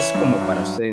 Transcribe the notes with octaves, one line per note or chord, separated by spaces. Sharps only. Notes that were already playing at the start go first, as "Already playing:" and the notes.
Already playing: E3 C#4 E4
G2
F#3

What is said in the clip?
es como para usted,